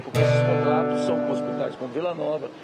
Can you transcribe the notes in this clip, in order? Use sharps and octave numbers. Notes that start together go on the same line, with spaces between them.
B2 D3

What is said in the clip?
Porque esses contratos são com hospitais como Vila Nova,